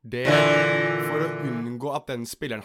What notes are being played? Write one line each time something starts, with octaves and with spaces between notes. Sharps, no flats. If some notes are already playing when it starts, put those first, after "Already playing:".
A#2 D3 E3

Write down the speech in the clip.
det for å unngå at den spilleren